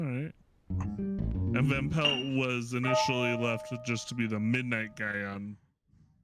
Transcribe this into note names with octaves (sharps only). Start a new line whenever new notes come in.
F#2
G#2
G3
A1
F#2
A#2
C3
D2
F7
D#5 A5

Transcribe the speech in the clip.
right. And Van Pelt was initially left just to be the midnight guy on